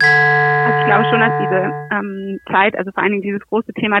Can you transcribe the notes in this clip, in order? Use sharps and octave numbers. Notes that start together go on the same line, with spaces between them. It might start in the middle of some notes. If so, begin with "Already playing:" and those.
D3 G#6 B6